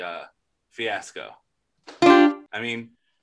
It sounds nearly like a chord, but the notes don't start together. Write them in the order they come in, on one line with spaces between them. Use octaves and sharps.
F4 D4 G4